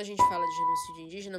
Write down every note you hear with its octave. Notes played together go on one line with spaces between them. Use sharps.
B5